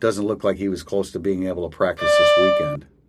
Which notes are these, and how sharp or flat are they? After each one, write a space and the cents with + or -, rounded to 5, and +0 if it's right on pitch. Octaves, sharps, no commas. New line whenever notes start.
D5 +15